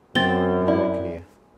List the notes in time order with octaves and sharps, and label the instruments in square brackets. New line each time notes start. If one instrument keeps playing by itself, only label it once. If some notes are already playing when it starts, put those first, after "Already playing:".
[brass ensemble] F#2 [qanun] C4 [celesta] A6 G7
[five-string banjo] E4 [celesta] D5